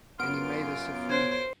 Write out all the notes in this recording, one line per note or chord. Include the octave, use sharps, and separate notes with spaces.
F#2 B3 F4 F6 D7
C5 C#5 G#6